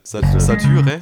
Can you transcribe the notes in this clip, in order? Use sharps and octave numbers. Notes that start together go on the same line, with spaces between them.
F#1
G#3
C#3